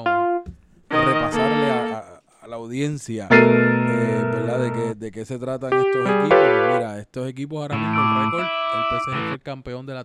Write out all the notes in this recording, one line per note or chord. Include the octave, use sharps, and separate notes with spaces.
F4
D#3 D#5
A#3 A4
B2 A3 A#4 A6 C7 D#7
G4
G3 G#4
F4 G4 A4 B4 C#5 F5
A2
D6 E6 D7
E4
A2 E3